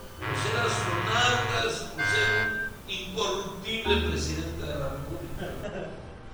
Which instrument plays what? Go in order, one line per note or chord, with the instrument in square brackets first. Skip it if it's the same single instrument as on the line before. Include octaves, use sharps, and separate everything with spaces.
[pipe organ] G#2 B2
[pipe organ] G#2 F5 F#6 [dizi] G6
[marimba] D#2 A#3 F#4 G#4 A#5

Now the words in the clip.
o ser astronautas, o ser un incorruptible presidente de la República.